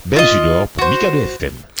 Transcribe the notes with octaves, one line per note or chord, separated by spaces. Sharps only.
F4 D#5
F#4 C5